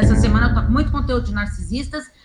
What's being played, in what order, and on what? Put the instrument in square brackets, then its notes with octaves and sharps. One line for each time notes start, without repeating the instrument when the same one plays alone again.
[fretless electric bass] D#1 G#1 C#2 A2